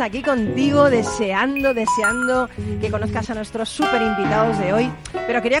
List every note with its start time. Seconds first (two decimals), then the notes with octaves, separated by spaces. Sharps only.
0.24 A6 E7
0.46 A#1 C3 B3 C4 F#4
0.59 G2 D3 D#4
0.72 G1 A#2
0.92 F#2 A#3 G4 C5 F#5
1.04 G#4 C5 G#5 B5 C6 F6
1.56 D#7
1.87 B5
2.04 F6
2.22 F6
2.58 F2 G#2 G#3
3.82 G4 F5
4.24 D2 D3 D#3
5.14 F#4 E5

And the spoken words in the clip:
aquí contigo, deseando, deseando que conozcas a nuestros super invitados de hoy. Pero quería